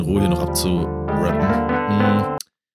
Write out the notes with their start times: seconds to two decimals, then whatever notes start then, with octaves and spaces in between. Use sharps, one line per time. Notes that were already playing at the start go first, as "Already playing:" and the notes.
Already playing: D#2 D3 F3
0.16 F3
0.48 G3
0.77 D3
1.08 G3 G#3
1.29 A3
1.39 D3 A3
1.50 A#3
1.69 D3 B3
2.00 B3 C4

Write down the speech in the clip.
Ruhe hier noch abzurappen, mm,